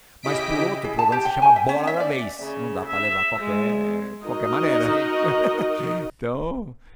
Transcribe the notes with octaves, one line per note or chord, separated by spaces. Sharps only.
C#3 E4 G4 D#5 B6 D7
G#4
A5
G4
G5
G#5
E5
C#4
E5
D5
C#3
E5
G#3
D#4 F#4 A#4 D#5